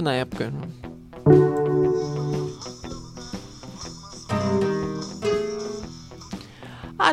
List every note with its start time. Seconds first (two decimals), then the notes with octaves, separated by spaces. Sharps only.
1.26 D3 F#4
4.29 G2 C3 G#3
4.61 D#3
5.22 A3 G#4